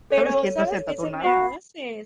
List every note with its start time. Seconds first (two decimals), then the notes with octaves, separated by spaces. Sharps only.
0.10 A4 C#5 D#7
1.24 F#4 B5 C7